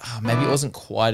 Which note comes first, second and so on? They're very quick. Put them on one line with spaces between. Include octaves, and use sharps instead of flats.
B2 E3 D4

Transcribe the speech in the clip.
oh maybe it wasn't quite